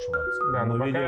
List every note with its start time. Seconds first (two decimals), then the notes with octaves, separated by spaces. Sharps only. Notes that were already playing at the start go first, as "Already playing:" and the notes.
Already playing: B4
0.14 F6
0.27 F#4
0.41 D#6